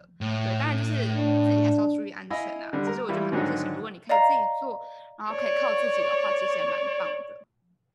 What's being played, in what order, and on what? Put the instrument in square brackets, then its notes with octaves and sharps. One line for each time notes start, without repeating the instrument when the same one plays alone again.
[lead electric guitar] A2
[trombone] D4
[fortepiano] E4 D#5 F5 G#5 B5
D3 G3
A#4
E3 G3 E4 F4
G#2 D3 D#3 F#3 G#3 D#4
[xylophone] D5 D#5 F5 A#5
[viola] C#5 D5